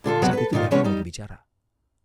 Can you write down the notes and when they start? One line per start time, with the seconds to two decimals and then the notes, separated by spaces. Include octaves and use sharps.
0.04 A#2 D3 F4 A4
0.22 C3 F#3 B3 F#4 B4 F#5
0.33 A4 B4
0.53 A#2 D#3 D#4 F4
0.71 E3 F3 G#3 B3 C#4 C#5
0.84 G3 D#4